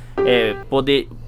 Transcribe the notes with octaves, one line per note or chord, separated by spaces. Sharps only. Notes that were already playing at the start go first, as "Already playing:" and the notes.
G4